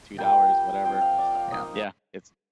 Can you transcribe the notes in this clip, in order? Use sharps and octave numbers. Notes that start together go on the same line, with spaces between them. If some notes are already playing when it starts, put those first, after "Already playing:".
G3 A#3 F4 G5
F3 C4 F4 G5
F5
D5
F5
F3 A#3 D#4 D#5